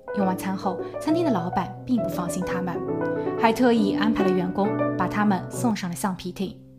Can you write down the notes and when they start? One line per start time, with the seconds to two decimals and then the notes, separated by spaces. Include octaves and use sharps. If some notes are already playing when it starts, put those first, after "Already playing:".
0.08 B4
0.19 A2 A3 D4 D5
0.64 B4
0.79 F#4
0.94 D5
1.08 B2 F#3 B3 E5
1.23 E5
1.38 F#5
1.53 F#5
1.97 E2 D3 F#3 B3 E5
2.12 D5
2.27 D5
2.42 B4
2.75 F#4
2.86 A2 E3 A3 D4 A4
3.01 B4
3.16 A4
3.26 F#4
3.37 A4
3.75 F#2 D3 B3 D4
4.19 F#4
4.64 B2 A3 D4 A4
4.79 D5
5.53 B2 F#3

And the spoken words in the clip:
用完餐后，餐厅的老板并不放心他们，还特意安排了员工把他们送上了橡皮艇，